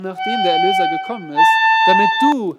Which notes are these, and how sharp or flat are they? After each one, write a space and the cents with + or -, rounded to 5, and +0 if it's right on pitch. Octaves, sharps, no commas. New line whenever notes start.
G5 -45
A5 +20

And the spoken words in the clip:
nachdem der Erlöser gekommen ist, damit du